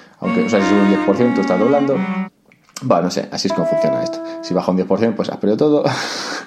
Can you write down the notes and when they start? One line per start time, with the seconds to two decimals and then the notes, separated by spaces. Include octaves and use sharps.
0.24 A#3 C#5
0.56 D#4 F4
1.14 A#3 C#4
1.93 F#3 G3
3.50 E4